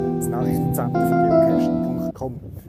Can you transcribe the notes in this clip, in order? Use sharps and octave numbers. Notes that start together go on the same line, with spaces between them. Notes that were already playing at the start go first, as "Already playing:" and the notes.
Already playing: E3 B3 F4 G4 G5
C3 E3 B3 D4
E3 A3 C4 F4 F5
F4 F5
E4 E5
F3 B3 D4